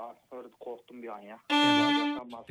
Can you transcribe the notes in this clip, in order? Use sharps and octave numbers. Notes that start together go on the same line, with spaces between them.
D4